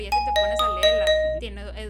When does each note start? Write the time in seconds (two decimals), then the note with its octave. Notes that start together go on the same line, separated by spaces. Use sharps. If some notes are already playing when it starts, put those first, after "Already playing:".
0.12 G#5
0.36 D#5
0.59 D#6
0.83 D#5
1.07 D#5